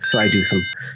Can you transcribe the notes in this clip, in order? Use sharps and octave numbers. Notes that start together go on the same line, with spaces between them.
G6
F#7
C7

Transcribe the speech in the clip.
So I do some